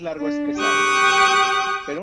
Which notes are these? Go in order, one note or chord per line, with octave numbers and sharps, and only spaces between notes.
D4
G4 G5 C#6 D#6 F#6